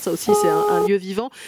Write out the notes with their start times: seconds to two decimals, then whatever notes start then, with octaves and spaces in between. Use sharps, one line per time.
0.29 G#4